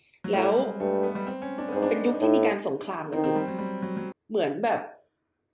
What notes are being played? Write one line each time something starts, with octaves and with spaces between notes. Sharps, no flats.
F#3
A2 G3
G#3
G2 A3
B3
G3
C4
C#4
D4
B3
G#2 C4
D4
D#4
D#4
A2
D#3 C4
C4
G3
F#3
G3
F#3
F#3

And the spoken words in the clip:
แล้วเป็นยุคที่มีการสงครามกันอยู่เหมือนแบบ